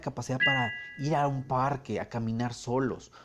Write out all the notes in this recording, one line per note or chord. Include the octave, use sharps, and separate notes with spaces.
G#6 B6 F7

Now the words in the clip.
capacidad para ir a un parque a caminar solos,